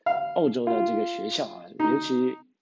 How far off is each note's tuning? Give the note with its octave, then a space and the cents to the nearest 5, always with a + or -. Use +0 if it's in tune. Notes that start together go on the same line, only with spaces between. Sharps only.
F5 -10
F4 -15
D#4 +0